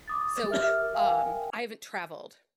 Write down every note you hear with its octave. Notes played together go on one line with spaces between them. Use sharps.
D6 D#6 A6
G4 A#4 E5 F6
A#4 F5 G5 G#5